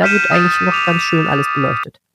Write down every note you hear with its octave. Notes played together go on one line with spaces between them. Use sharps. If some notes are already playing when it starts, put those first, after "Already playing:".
F6 G6 B6 C#7 D#7 E7
D#6 A6
D6 F7